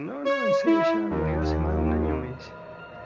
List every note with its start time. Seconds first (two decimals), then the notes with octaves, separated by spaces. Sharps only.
0.25 C#5
0.66 E4
1.10 D#2